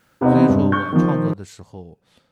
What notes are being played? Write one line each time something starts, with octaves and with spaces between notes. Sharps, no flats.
C3 B3 C4 D#4
G2
C#6 G6
D#3 F3